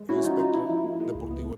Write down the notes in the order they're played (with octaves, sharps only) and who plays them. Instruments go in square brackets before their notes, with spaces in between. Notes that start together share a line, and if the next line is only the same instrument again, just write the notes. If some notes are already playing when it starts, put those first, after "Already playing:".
Already playing: [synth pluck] G#3
C#4 E4 F#4
F3 D#4 F4
F3 D#4
D#4 E4
F3 E4
A#3
G#3
C#2
B3